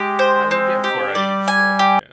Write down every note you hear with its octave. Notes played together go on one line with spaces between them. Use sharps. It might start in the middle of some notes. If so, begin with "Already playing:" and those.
Already playing: G#3 G4
C5
C4
G4
G3 D5
G#5
G4